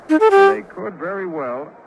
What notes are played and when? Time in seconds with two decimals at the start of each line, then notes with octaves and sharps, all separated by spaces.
0.09 D#4
0.20 A4
0.31 G4